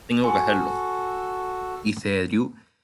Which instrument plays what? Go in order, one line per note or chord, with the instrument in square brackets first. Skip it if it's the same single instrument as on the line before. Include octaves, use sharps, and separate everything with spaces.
[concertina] F#4 A4 [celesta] G#5 C6 C#6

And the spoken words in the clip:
Tengo que hacerlo. Dice Drew.